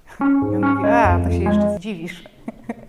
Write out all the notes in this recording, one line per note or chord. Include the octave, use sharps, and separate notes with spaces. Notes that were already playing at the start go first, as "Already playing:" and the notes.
C#4
G#2
C#4
G#3
F2
F2
G#3